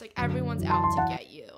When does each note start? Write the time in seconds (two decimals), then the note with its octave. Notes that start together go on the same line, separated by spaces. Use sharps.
0.17 F#2 D3
0.58 F#2 E3
0.70 A5 C6
0.84 A5 C6
0.97 E3 F#5 A5